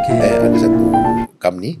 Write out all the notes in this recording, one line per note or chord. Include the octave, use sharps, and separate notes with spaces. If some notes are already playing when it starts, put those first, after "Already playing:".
Already playing: F5 G5
A#2 E5
D5
A#4
A#2 D4
E4
E4
A#2 F4
G5
A#2 A5